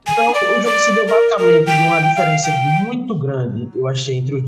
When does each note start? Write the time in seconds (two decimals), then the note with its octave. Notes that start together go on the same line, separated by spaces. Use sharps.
0.07 G#5
0.34 D5
0.65 D5
1.08 A#4
1.39 A#4
1.66 G5
2.16 F5
2.43 G5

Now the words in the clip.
Então, o jogo se deu basicamente de uma diferença muito grande, eu achei, entre os